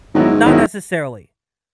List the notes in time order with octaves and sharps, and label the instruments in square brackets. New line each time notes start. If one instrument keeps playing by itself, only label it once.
[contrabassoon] G#2 [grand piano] D#3 F#3 B3 E4
[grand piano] D#3 F#3 B3 E4